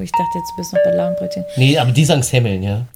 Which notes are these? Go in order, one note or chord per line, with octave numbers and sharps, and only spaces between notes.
A#5
D5